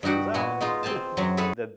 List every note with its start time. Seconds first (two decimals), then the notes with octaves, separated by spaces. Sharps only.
0.03 G2 D#4 F#4 G4 F#5
0.34 A#2 B3 F#4 G#5
0.61 G#3 D#4 F4
0.83 C4 C5 F5 G#5 A5
1.17 F#2 F#3
1.37 E4 G#4 A4 B4 C#5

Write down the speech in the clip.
turns out that